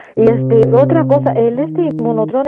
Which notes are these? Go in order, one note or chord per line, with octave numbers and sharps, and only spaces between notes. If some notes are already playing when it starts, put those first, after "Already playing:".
C3
D#3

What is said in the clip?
Y este, otra cosa, el este inmunotron,